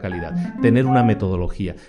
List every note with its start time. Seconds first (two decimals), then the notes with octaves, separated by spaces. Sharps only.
0.12 G#5
0.30 F3
0.44 A3
0.58 C4
0.72 B1
0.86 F#5
1.03 C#4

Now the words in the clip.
calidad, tener una metodología,